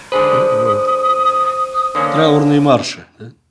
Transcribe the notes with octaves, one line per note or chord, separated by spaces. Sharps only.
D3 G#4 B4 C5 D#6
D3 A#3 C#4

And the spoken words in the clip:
э, вот. Траурные марши, да?